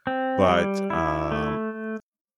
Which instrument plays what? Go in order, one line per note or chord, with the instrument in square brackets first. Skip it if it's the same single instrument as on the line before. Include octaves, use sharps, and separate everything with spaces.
[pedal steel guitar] C4
G3
E4
A3